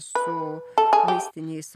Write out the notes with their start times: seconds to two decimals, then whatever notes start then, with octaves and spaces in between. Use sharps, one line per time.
0.15 B4
0.78 A4
0.93 G#4
1.08 G4